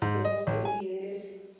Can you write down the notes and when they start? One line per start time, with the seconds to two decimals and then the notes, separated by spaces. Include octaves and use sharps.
0.02 G#2
0.25 D#5
0.47 A1
0.65 G#5